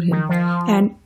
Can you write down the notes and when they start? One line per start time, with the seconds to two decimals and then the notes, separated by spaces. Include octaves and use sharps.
0.11 D#3
0.29 F3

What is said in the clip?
him. And